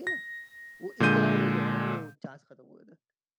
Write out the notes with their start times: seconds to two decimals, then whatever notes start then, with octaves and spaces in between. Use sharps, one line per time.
0.07 A#6
1.00 A#2 D3 G#3 G6 D#7